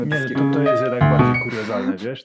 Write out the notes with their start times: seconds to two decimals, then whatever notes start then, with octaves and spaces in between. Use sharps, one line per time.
0.12 G#6
0.35 C#3
0.66 D#5
1.01 D2
1.19 B2
1.34 C#7